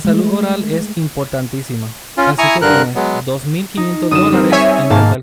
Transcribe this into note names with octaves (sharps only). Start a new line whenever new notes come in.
G#3 A3
C#4 F4
E4 G#5 A#5 C#6 D#6
G2 D3 A#4 F#6
F#3 G#3 B3
D#4
F#2 D3 D#6 E7
G3 C4 A#4
C#5 E5 G#5
G#2 D#3 A#3 D#4 F5 A5